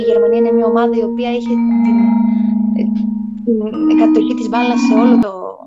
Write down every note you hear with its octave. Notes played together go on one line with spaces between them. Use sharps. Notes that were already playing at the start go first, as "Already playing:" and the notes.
Already playing: A#4
A#3
A#3
A#3
G#3
A#3
G#3
D#4
B3
B3
A#3
C#4
B3
A#3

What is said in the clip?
Γερμανία είναι μια ομάδα η οποία είχε την, την κατοχή της μπάλας σε όλο το,